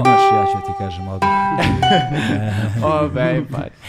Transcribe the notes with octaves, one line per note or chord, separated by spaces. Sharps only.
G4
G3
F#5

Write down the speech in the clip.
Imaš, ja ću da ti kažem odmah. Ove, pa,